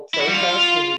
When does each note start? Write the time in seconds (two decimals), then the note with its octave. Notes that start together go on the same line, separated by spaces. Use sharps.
0.14 E4
0.21 F#4
0.28 G3
0.34 F4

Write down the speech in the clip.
protest when you